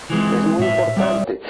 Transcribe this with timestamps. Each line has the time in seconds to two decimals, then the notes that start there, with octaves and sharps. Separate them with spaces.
0.10 E3 F3 G#3 C4
0.59 A2 E5
0.97 G3 D5 E5